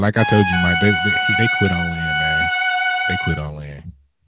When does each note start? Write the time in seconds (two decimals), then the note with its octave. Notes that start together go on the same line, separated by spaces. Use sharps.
0.18 G#5
0.53 F#5
1.97 F#5